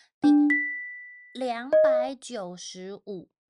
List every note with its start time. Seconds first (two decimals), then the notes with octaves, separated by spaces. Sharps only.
0.24 D4
0.50 B6
1.73 D#5